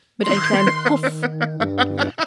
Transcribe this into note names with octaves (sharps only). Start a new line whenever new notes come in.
D#3 C6
G2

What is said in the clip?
Mit einem kleinen Puff. ja.